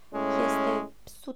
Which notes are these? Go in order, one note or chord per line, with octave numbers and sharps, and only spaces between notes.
A2 G#3 C#4